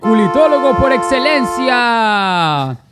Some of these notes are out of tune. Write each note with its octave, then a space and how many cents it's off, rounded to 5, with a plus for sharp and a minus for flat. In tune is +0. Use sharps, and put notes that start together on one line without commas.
F4 +0 A4 +0